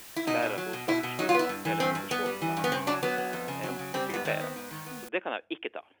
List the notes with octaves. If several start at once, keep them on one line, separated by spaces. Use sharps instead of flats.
E4
B2 D#4
B2
F#3
B2
B2 E4
B2
F#3 D#4
F4
B3 E4
G2
E3
G2 C4
G2
G2 B3
G3
E3
G2
B3
C#3 C4
F#3 D4
F#3 B3
B3
F2
C#3
F#3
C#3
G3 C4
G#2 B3
D#3 C4
B3
G#2
D#3
B3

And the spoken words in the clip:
lærere fra Oslo og Akershus som deler profesjon med meg, altså som eh, er operasjonssykepleiere. Mm. Så det kan jeg jo ikke ta.